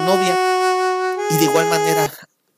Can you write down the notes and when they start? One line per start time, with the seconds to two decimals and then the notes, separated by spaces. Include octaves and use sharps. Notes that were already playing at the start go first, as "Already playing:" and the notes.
Already playing: F#4
1.17 G#4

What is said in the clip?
novia, y de igual manera,